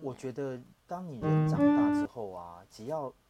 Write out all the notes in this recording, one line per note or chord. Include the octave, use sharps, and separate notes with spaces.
D#3
D4